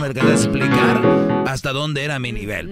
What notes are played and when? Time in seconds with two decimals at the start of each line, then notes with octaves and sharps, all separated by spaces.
0.20 A#2 E3 G#3 C#4
0.61 C#3
0.71 B2
0.80 A#2
0.90 B2
1.03 B2 E3 G#3 C#4
1.29 B2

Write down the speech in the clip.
me alcanzaste a explicar hasta dónde era mi nivel.